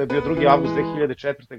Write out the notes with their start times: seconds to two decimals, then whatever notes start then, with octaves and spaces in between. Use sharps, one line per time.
0.10 B3 B4
0.37 E3
0.64 G#3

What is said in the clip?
je bio 2. avgust 2004.